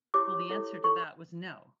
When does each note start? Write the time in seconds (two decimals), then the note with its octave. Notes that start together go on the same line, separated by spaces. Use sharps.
0.14 E4 G4 C#5 D6
0.49 E4 A4 C#5
0.84 E4 A4 C#5 C#6